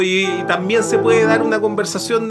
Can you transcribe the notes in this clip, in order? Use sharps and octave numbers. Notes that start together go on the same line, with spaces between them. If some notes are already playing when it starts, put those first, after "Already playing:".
A2 G4
E3
A2
E3 A4
A2 G4
E3 F#4
A2 D4
E3 D4
A2
E3
A2
E3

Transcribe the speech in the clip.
y, también se puede dar una conversación